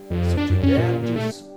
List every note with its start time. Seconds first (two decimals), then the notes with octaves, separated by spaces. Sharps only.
0.10 F2
0.37 D4
0.50 F#2
0.63 C#4
0.77 A#2
1.02 A#2
1.16 A3